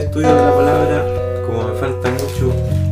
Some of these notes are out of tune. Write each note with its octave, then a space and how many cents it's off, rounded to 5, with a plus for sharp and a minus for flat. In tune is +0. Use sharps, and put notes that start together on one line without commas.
B3 +5